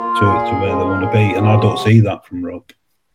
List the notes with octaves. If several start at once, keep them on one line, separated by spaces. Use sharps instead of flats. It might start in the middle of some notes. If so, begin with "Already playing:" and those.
Already playing: A#3 F4
A#4
A#2 G#4
F3 G#3
A#4
A#2 G#4
F3 G#3 F#4
C3